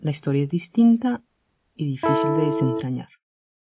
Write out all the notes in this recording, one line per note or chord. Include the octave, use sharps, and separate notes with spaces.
E4 A4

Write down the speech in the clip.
la historia es distinta y difícil de desentrañar.